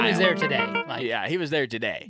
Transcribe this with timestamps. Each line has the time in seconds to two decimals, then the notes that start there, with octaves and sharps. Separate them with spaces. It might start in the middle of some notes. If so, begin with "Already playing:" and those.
Already playing: F3 A3
0.24 G3 D5
0.42 C5
0.59 E4 A#4
0.75 A#4